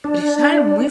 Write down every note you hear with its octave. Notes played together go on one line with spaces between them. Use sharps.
D4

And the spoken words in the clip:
решаем мы